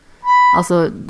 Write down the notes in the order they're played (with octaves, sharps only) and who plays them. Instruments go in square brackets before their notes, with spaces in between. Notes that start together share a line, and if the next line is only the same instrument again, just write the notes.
[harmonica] B5